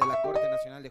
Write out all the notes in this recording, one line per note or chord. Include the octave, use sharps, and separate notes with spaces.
C#6
E5
G4
D#5